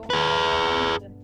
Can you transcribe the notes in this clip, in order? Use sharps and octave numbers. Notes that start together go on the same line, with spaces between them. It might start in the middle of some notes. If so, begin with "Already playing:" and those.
G#4 B4